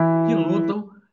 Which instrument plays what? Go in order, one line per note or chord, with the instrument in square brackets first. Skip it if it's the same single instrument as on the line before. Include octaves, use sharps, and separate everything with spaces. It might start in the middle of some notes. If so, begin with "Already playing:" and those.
Already playing: [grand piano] E3 E4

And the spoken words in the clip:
que lutam